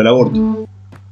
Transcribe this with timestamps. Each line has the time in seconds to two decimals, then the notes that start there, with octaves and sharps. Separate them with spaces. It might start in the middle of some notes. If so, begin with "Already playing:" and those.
0.17 C#3
0.24 D4
0.31 A3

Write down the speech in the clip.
al aborto